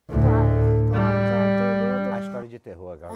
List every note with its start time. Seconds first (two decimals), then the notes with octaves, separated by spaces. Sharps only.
0.10 D2 A2
0.93 G3